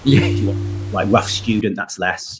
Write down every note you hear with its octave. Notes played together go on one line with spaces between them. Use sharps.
G2 D4 F4